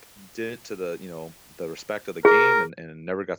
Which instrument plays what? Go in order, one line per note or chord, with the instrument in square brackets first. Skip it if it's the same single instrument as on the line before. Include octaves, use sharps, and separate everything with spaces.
[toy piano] G#4 [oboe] A#4